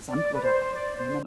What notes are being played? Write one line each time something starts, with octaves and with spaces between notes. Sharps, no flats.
D5
B4
C5
D5
C5